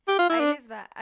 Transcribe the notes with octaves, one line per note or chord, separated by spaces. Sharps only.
G4
F4
E4
D4